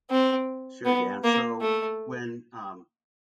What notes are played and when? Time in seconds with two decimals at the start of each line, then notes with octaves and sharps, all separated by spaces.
0.10 C4
0.85 B3
1.24 A#3
1.61 A3